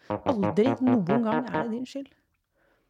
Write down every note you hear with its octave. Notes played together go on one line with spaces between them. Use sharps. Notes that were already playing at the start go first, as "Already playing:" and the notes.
G#2
G2
G#2
A#2
A#2
C#3
D#3
D#3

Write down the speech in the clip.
Aldri noen gang er det din skyld.